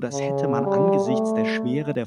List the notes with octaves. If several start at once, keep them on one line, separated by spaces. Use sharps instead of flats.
C#3
G3
A3